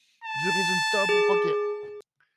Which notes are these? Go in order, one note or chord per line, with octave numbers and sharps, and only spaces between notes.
A5
G#4